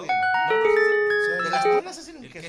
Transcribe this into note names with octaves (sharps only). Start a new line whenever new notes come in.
F#5
F#6
A#5
A4
G#4
A6
G#4
G#6
A6
E6
G5
G#4